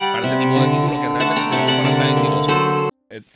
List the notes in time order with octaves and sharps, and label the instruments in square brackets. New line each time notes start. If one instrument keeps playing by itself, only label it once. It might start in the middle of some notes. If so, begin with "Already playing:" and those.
Already playing: [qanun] G3 D5 F#5
C3
D3
D3
A3 F#5 A5
G5 A#5
C3 F#5 A5
D5 F#5
D3 A#4 D5
A#3
F#3 A4 C5